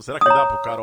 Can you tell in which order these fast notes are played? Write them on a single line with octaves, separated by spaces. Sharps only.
D#6 C#5 A#5